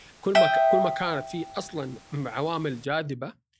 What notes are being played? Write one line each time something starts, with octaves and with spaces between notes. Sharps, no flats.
E5 G5 D#6